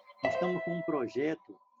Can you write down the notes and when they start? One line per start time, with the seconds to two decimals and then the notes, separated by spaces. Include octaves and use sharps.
0.25 E5
0.35 C5
0.45 E5